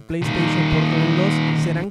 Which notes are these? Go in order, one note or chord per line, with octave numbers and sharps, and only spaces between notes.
A#2 D#3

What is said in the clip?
PlayStation Portable 2 serán